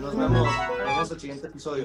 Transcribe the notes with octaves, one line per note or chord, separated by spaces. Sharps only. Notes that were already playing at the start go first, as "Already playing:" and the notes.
A3 C4
G#1 A#2 F#4 G#6
A#5 B5 C#6 E6 B6
E5 F#5 A#5
B4
G#5 D6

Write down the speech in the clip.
Nos vemos. Ahora nos vemos el siguiente episodio.